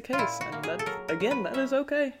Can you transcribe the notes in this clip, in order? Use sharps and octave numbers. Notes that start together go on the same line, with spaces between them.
F4
A#2 E4
F#4
A#3
G#4
A4
F#3 A#4
A#4
F#3
B4
C#4 E5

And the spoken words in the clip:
case and that again that is okay